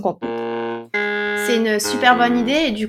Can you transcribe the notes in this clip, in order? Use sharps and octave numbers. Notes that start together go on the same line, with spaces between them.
A#2
G#3
G#2
F2